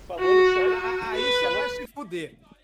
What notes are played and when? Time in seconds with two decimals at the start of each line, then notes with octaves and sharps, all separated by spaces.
0.20 F#4
0.67 F#4
1.16 B4